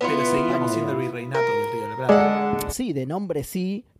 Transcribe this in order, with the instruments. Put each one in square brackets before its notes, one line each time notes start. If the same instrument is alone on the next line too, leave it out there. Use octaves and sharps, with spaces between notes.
[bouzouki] B3 E4 F4
A#4
[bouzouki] D3 F#5 [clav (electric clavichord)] G#3 D5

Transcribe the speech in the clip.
Pero seguíamos España, siendo el digamos. virreinato del Río de la Plata. Sí, de nombre sí,